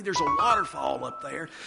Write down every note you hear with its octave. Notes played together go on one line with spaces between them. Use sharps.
B5
C#6
D#6
E6